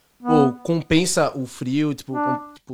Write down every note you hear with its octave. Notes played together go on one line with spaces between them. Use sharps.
B3
D4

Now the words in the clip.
pô, compensa o frio, tipo, tipo,